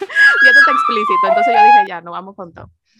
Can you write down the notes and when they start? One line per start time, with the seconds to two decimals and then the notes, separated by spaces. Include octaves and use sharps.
0.15 G#6
0.27 F6
0.38 G#6
0.50 G#6
0.62 E6
0.69 D6
0.76 E6
0.85 D6
1.08 C6
1.27 E5
1.31 F5
1.54 G#5